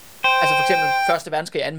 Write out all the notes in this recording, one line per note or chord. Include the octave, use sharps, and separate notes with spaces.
C5 G5